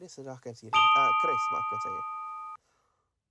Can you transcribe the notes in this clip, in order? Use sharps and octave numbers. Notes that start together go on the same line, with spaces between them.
A5 D#6 D7 F7 G7